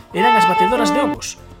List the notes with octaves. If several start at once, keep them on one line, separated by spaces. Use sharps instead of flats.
A4
D4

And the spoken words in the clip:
eran as batedoras de ovos,